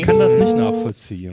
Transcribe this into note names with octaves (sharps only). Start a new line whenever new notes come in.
A4
A#3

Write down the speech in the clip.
Ich kann das nicht nachvollziehen.